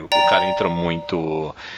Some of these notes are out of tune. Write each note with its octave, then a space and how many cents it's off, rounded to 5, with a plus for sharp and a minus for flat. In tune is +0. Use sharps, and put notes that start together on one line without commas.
D5 +0 G5 +0 A#5 +0